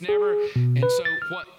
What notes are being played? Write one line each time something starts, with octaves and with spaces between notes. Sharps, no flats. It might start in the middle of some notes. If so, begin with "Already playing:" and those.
G#4
B2
B4
A6
F6